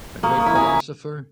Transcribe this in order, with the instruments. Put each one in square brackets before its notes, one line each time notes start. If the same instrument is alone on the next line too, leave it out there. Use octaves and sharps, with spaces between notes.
[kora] A#3 [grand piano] C#6 D#6
[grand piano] C#6 D#6
[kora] E4
[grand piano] G#5 A#5